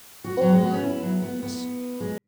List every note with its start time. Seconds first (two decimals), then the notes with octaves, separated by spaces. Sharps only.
0.24 F#4
0.41 F#3
0.52 G#3
0.63 B3
0.73 C#4
0.83 E4
1.03 F#3
1.22 B3
1.43 B3
2.00 G#3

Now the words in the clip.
Und